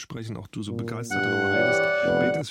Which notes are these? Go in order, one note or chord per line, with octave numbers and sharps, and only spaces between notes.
A#2
G2 F#5
E3 G4 C#5 D5
F1 B3